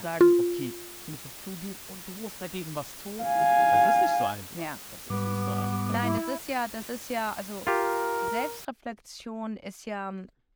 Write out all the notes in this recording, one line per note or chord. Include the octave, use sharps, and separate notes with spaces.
F4
F5 G#5
G#2 G3 B3 D6
E4
F4 G4 A#4